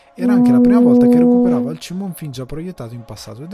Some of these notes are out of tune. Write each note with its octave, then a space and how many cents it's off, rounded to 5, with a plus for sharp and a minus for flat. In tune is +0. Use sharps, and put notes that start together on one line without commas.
B3 -20